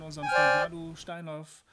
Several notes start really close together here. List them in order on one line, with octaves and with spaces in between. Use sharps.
G#5 G5 F6 C5 D5